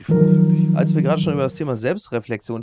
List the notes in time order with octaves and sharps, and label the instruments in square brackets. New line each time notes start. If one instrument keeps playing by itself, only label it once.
[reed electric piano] D#3 F3 F#3 A#4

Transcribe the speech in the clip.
die Frau, finde ich. Als wir gerade schon über das Thema Selbstreflexion